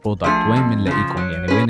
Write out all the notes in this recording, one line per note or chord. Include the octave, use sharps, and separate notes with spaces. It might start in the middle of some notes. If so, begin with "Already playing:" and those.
F3 A3 D4 G#4
F2
C#3 F3
F#3
C#4 G#4 B4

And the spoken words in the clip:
product وين بنلاقيكم يعني وين